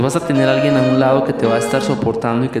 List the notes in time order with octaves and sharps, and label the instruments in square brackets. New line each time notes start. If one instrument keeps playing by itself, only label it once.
[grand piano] E4
[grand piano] D#4 [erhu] D#5
[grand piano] C#4
C#4
B3
A#3
B3
G#3
[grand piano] A#3 [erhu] G#4
[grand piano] A#3
G#3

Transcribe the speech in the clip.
vas a tener alguien a un lado que te va a estar soportando y que